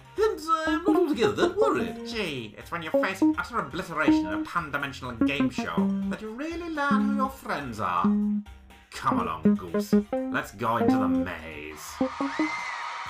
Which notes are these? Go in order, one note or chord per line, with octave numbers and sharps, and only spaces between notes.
D#4
D#4
F4
G#4
F4
C#4
A#3
C#4
D#4
D#4
C#4
C4
A#3
G3
G#3
G#3
C4
A#3
G#3
G#3
G#3
C4
A#3
C4
C4
C#4
D#4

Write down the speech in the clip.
Hence, I'm not altogether that worried. Gee, it's when you're facing utter obliteration in a pan-dimensional game show that you really learn who your friends are. Come along, Goose. Let's go into the maze.